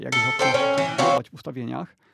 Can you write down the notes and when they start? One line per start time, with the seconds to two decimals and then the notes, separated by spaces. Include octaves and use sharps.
0.12 A4
0.39 A4 C5 G5
0.54 C#4
0.78 E3
0.98 C4 F4 F#4 C#5